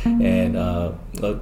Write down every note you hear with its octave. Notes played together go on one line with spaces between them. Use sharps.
A#3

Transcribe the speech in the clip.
and uh,